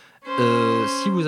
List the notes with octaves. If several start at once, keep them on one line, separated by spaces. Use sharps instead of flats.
C#4 C5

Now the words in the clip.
Euh, si vous